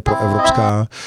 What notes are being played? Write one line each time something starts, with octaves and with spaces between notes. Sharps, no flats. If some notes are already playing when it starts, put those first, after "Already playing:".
C4 E4 G#4
D#5
E4 E5